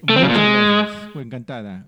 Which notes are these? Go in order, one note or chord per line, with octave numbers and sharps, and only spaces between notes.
A3
C4
C#3
A#2
G#3